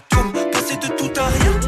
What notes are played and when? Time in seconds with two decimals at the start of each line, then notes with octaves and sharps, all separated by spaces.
0.13 G3 G#4 B5 D#6 A6 C#7
0.34 D4 E4 F4 B4 D5 E5
0.88 D#4 E4 F#4 A#4 C#5
1.17 D2 C5 G6 D#7